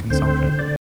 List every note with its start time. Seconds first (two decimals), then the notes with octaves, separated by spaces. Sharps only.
0.10 D2 D3 C4 C5
0.59 D3 D5